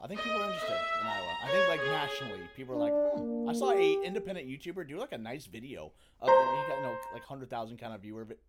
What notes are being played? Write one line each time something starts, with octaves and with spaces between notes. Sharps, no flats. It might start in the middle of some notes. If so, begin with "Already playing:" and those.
D#5
E5
A#5
C#5
G#4
D4
A#3
G4
C5 A#5